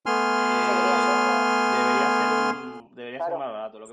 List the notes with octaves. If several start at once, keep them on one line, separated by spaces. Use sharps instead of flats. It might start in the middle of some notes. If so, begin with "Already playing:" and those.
A3 B3 G#5 C6 F6